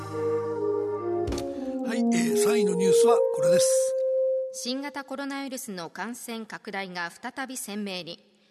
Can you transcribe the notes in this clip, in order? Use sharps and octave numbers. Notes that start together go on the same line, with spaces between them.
A#4
G#4
F4
C#4
C4
A#3
G#4
A#4
C5